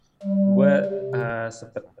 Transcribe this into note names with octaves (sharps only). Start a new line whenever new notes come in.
G3
C3